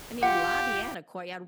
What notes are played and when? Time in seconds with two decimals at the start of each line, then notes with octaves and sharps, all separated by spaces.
0.23 F4 G4 F#5